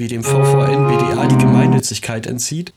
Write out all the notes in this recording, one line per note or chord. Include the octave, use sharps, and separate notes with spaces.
C#3 G#4 G#5
F4
C3 G#3 B3 D#4